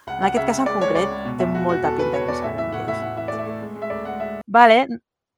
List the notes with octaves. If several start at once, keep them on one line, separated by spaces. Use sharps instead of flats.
C#2 F#5
C#2 F#5
C#3 E5
C#2
G#3 D5
G#3 C#5
C#2 D5
G#3
B2
E2 E5
E2 F#4
E2 F#4
E2 A4
E2 B4
B2 C#5
E2 D5
A2 E5
E3 E5
A2 F#5
A2 E5
A2 F#5
E3 E5
A3 D5
E5
A3
G#3
G#3
E5
D2 D5
G#3 F#5
G#3 E5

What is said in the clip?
en aquest cas en concret té molta pinta que no sabrem qui és. Vale.